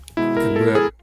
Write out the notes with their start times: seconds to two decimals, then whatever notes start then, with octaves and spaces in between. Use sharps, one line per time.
0.17 B2 G#3 E4
0.37 A#4
0.56 A4
0.75 G#4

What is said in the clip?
как бы